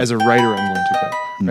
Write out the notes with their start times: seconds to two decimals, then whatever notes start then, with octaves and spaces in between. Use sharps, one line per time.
0.20 G5
0.38 B5
0.57 G5
0.75 G5
0.94 D#5
1.12 B5